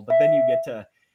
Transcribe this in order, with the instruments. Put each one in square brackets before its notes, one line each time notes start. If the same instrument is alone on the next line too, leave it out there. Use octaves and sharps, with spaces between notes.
[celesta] E5